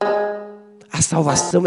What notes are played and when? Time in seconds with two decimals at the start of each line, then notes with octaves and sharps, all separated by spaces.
0.01 G#3
1.29 F3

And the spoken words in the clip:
A salvação